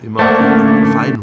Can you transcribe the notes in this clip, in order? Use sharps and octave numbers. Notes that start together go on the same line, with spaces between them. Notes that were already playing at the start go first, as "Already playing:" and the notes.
A3 A#3 C5 D5 F#5
A2 D3 C#4